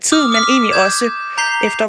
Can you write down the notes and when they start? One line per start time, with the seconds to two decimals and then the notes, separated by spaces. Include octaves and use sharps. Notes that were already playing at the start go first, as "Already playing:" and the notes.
0.12 D6 D#6 F6
0.32 D6 F6 B6
0.72 G6 G#6 E7
1.38 A#5 G6 B6 C7 G7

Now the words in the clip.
tiden, men egentlig også efter